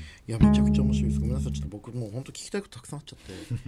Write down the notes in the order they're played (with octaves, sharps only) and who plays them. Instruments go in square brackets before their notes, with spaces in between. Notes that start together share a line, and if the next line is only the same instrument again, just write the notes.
[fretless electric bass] D2 G#3